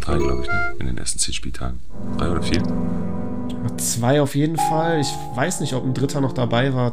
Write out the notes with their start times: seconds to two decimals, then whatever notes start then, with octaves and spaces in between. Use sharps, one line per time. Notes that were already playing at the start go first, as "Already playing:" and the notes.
0.09 A2 E3 F4 A#4 D6
0.20 E4 G#4 C#7
0.48 F5
1.92 F2 A2 G3 B3
4.58 D3 F3 A3 G5 G#5